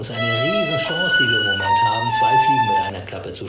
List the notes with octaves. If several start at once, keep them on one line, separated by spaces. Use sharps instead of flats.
E5
F#6
A#5
A5